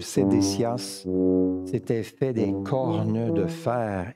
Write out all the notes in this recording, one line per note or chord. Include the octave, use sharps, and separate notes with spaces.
G2
F#2
G2
E3
E3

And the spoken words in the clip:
Sédécias, s'était fait des cornes de fer